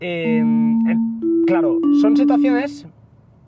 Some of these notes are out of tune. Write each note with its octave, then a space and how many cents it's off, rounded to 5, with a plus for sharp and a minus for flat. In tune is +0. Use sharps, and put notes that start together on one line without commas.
A#3 -45
E4 +20
D4 -30